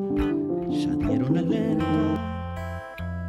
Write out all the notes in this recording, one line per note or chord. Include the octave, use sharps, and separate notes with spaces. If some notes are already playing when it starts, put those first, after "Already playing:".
Already playing: G3
D3
E4
F3
D3
D3
C4
E3
E3
D#3
D#3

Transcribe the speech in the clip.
ya dieron alerta,